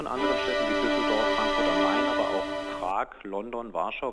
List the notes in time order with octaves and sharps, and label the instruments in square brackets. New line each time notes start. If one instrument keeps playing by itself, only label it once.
[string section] D4 G4 D#5 E5 B5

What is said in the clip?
in anderen Städten wie Düsseldorf, Frankfurt am Main, aber auch Prag, London, Warschau.